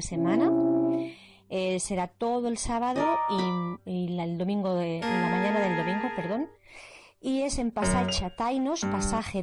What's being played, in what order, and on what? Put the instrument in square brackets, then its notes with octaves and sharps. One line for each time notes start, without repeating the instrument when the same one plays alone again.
[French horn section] C3 C#4 E4
[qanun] A#4 D5 D#5
B5 D6
[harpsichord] A#3 [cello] G#4 A#4 [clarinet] A5
[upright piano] F#2
F7
G2